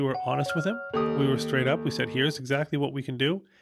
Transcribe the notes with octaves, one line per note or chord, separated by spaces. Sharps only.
F#5
C#5 F6
D#2 G4 A4 D#6